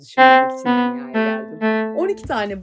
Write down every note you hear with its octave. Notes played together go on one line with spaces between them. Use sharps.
C4
B3
A3
A3